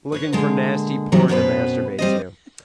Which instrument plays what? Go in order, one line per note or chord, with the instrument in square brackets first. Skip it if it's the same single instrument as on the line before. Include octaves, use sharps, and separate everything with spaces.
[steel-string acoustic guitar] B4 C#5
A#2 D3 G#3
D#2 C3 D#3 E3 F#3 G3
F#2 B2 B3 C4 B4
G3 C4 D#5